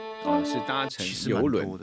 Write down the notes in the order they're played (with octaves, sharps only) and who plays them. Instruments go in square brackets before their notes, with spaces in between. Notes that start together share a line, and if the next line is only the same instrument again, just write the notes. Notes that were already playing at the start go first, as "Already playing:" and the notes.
Already playing: [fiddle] A3
[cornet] D4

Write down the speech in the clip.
哦，是搭乘邮轮，